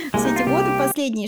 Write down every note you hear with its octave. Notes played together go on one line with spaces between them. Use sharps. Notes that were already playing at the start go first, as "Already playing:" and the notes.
C2 C3 G3 G#3 A#3
D#4
F4
C2 C3 G3 A#3 G4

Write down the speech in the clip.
все эти годы последние,